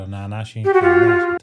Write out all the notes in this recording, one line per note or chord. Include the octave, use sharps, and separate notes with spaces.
G4
F#4
F4